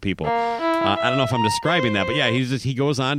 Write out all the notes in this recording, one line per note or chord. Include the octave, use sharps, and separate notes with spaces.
A#3
E4
E5
A#5
C5
C5